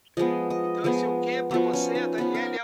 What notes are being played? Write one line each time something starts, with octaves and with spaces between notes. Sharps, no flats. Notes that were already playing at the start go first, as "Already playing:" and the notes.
F3 G#3 B3 D#5
D#5
F3 G#3 B3
F3 B3 F#4
C#4
D#4
F3 B3 B4
A#4